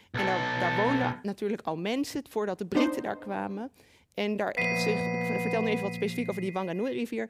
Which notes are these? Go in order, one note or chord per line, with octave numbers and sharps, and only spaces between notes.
B1 A4
B3 D4 D#4 C5
A#2 F3 B3 E5 B6 C7 D#7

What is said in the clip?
En daar, daar woonden natuurlijk al mensen voordat de Britten daar kwamen. En daar zich, ik vertel nu even wat specifiek over die Wanganui-rivier.